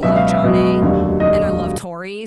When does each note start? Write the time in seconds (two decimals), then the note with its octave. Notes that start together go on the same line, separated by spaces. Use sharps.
0.03 C#2 B2 F#3 E5
0.16 F5
0.29 E5
0.43 C#2 B2 F#3
0.81 F1 D#2 D3 F#3
1.20 D3 F#3 D#5